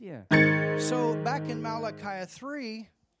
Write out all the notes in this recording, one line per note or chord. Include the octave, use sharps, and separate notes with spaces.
G#2 D#3 G#6 A6 C#7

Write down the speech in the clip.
ihr? So back in Malachi 3